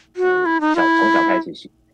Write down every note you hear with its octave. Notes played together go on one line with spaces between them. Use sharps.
F#4
E4
D#4
F4
E4